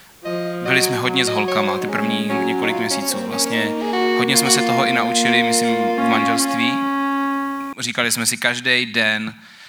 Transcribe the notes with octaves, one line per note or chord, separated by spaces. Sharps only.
F3 D#5
F#3 D#5
F#3
D#5
C#5
C5
D#4
G#3 C#4
F#3 C#4
D#4
F4
C#4
C#4
A#3 C4
C#4
C#4
D#4
G#4
F#4
F4
F#4
F4
A#3
C#4
C#4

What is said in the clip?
Byli jsme hodně s holkama, ty první několik měsíců. Vlastně hodně jsme se toho i naučili, myslím, v manželství. Říkali jsme si, každý den